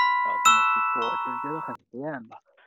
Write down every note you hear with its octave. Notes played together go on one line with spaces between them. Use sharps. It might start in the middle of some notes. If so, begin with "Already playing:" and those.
Already playing: B5 C6 F6 B6
A5 C#6 E6 F#6 E7
A#5 C#6 E6